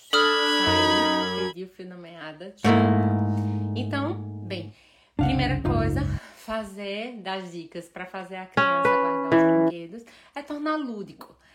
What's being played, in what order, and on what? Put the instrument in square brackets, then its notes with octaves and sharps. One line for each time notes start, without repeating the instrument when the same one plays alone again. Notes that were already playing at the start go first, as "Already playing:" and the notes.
[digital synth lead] D4 [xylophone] A4 D#6 F6 [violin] B5 G#6
[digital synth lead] F#2 [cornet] D#4
[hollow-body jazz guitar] G#2 A3 A#3 E4
[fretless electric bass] F#1 C2 C#3 [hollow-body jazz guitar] D4 F5 F#5
[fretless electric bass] F#1 C#2 G#2 [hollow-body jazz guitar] D#4 F4
[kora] C#4
B4
E3